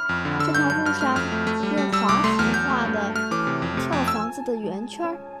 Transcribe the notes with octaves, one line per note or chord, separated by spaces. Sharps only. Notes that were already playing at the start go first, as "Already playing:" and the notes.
Already playing: F6
F2
D3
D3 E6
G2 G6
G2 G6
G2 F6
A3 F6
F2 F6
A3
A3
G3
G3
G3 E6
C2 D6
A3 C6
E2 F6
E2 G6
A3
G2
A3
A3 F6
E3 D6
C3
F2
C3
F2
E6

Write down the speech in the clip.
这条路上用滑石画的跳房子的圆圈，